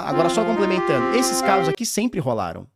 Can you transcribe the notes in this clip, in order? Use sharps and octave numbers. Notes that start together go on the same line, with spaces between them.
C4 F4
F3
D#4
G4
C4
C4
G4 F5